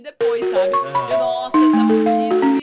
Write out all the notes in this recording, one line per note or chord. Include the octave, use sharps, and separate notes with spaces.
A#4
F#4
C#5
C#6
B5
E5
D#4
A3
A4
F5
F#4
C#4